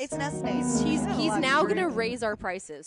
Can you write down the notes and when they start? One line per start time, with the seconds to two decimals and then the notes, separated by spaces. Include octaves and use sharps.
0.12 D#3 D#4
0.32 F#3
0.44 B3
0.54 D#2
0.69 A#3
0.75 D#2 G#3
0.97 D#2
1.17 D#2
1.39 F3
1.60 F#2
1.82 F#2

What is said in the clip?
It's an S name. he's he's, he's now going to raise our prices.